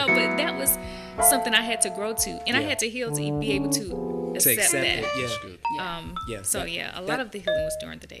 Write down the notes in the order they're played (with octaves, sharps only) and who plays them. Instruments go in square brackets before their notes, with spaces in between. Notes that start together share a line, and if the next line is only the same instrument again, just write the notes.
[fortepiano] F#3 B3 E4 [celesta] C#7
[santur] A3 F5 B5
[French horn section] D3
D3 C#4
F2 F3 B3 G4 G#4 B4
[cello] F4
D5
[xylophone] A#5
E6
D#5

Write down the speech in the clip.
know, but that was something I had to grow to, and I had to heal to be able to To accept, accept that. it. Yeah. That's good. Yeah. Um, Yeah, So that- yeah, a lot that- of the healing was during the day.